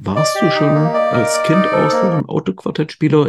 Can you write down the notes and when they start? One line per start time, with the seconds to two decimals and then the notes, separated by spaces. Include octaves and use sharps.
0.16 D5 D#5
0.35 G4
0.55 D#4
0.74 A#3
0.85 F5
0.94 D5 D#5
1.13 A#4
1.33 D5
1.53 D#4
1.73 A4 C5
1.92 A#3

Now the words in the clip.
Warst du schon als Kind auch so ein Autoquartettspieler?